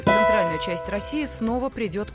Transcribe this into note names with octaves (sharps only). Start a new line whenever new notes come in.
B4 E5